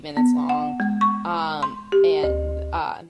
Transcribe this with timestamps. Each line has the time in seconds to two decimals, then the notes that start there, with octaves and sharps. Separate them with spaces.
0.17 B3
0.49 F#5
0.80 G#3
1.01 C#6
1.63 C6
1.92 G4
2.23 D2